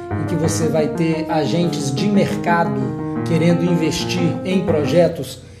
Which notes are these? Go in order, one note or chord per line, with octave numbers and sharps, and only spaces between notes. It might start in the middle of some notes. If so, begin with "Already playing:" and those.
Already playing: F4
G#2
D4
G#2
A#3
A#3
F3
D#4
D#4
G#3
D3
D3
G#3
G#3
D#3
G#3
G#3
D#3
D#3
A#2
F3
C4
F3
F3
A#2
C4
C4
G#3
G#2
C4